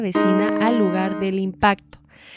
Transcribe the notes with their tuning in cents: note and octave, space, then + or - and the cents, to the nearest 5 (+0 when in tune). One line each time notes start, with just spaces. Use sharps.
G#3 +0 D#4 +0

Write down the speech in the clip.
vecina al lugar del impacto.